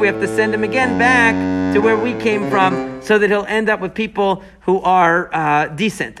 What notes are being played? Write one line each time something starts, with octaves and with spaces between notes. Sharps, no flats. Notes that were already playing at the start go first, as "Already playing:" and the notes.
Already playing: A2
F#2
A2
C3
C#3
C3
C#3
C3